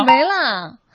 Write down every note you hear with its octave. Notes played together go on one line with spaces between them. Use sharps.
A#5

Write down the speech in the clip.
哦没了，